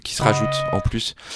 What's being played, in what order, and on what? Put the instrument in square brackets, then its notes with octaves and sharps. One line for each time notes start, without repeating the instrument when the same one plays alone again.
[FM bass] C#3 [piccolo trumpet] D#5 [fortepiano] F#5 B5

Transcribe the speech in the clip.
qui se rajoutent en plus,